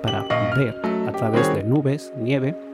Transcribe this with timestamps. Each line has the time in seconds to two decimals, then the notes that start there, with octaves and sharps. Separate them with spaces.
0.07 G4 F#7
0.30 A#1 D#5 F5 C#6
0.52 F6
0.83 F#3 A3
1.14 G4
1.33 D#3 G3 C4 F#4 G#4 C#5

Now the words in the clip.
para ver a través de nubes, nieve